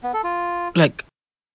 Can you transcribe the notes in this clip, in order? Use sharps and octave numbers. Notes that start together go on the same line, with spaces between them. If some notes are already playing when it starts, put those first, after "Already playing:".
B3
A4
F4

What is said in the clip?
like,